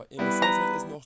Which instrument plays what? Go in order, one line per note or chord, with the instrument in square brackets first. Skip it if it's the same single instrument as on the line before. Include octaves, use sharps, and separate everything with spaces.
[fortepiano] G3 B3 E4 [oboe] B4
[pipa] A#5